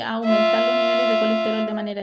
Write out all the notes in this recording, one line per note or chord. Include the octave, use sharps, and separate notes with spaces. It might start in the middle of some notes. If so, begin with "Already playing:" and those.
F4 E5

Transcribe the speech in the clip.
a aumentar los niveles de colesterol de manera